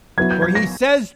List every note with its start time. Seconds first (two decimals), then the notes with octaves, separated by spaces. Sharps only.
0.17 F#3 B3 E4 G#6
0.31 G6
0.42 G#6
0.55 A#6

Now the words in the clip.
For he says